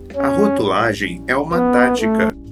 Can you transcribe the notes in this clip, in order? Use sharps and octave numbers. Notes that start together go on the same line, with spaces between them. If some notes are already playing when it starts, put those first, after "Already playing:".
C#4
B3
A3